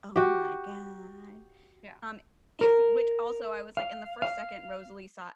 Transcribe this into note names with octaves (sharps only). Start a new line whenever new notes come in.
F#4 G4
A#4
F5
F5